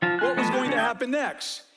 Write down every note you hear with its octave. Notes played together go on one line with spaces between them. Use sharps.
F3 F4 A5
F4 G#5 F#6
A3 B3 D#5 A5
G#3 G4
D3 B3 C#4
D#5 E5 G5 G#5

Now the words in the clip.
what was going to happen next.